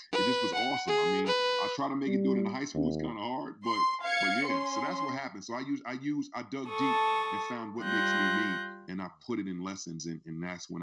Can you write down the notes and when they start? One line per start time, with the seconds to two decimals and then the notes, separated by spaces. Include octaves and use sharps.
0.12 B4
0.54 F#5
0.87 G#4
1.26 B4
2.07 G3
2.74 D#2
3.64 C6
4.03 F5 G#6 C#7
4.44 C#4 C6
6.69 A4 A5 C#6 D#6
7.81 G3 F4 F#6 G6 A#6